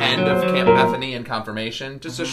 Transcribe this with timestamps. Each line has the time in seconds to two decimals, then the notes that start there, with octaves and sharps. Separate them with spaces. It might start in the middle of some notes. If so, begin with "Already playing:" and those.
Already playing: A#2
0.18 F#3
0.31 C5
0.42 F#3
0.66 A#2 A#4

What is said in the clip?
end of Camp Bethany and confirmation, just a mm-hmm.